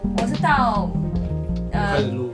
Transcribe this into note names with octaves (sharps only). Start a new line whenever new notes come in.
F1 G3 A#3
G#3
G3 A#3
C#3
D#3 G3
F1
G3 A#3
F1 F3 G#3
D#3 G3
F1
F3
D#2
D#3
A#1 F3
A#1 D#3 G3
G#2 G#3 C4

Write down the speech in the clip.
我是到呃